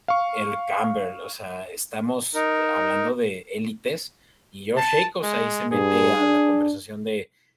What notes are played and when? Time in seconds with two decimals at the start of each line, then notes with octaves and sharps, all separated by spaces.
0.08 F5 C#6
2.35 D#4 A#4
4.77 A5
5.23 G#3
5.72 G2 G#4
6.17 D4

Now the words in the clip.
El Campbell. O sea, estamos hablando de élites y Josh Jacobs ahí se mete a la conversación de